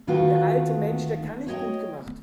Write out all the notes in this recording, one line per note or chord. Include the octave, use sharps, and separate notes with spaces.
D2 D#3 A3 F4 F#4 B4
F#4 C#5 D#5 G5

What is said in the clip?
Der alte Mensch, der kann nicht gut gemacht